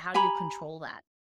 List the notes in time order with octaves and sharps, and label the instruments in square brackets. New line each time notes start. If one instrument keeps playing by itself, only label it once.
[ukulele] G4 G#5 A#5 B5